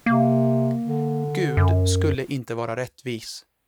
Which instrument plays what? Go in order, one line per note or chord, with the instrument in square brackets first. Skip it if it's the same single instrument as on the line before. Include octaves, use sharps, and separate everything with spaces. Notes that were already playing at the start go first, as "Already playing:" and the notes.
[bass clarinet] C3 [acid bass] A#3
[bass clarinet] D3
[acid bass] F#2